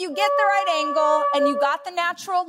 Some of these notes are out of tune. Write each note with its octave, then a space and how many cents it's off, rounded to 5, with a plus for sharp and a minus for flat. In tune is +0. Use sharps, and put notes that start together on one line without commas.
D5 -45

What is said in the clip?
you get the right angle and you got the natural